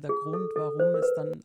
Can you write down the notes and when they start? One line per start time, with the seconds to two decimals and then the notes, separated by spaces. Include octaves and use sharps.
0.09 G#4
0.33 A4
0.56 A4
0.80 C5
0.94 A#4
1.02 B4